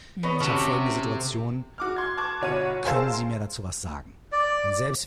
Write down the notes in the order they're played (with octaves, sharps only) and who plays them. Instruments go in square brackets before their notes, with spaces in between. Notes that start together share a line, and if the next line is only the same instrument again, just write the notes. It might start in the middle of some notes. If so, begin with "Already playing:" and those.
[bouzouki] B3 C#5 D#5
[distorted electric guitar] C3 [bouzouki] C#4 F#4 A4
[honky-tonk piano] F#4 D6 F6
C6 G#6
A5 C#6 D6 F#6 G#6
G1 B2 C#5 F#5 C#6 D#7
G#4 A#4 C5 F5 A5 E6
[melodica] D5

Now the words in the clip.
Mhm. Ich habe folgende Situation, können Sie mir dazu was sagen? Und selbst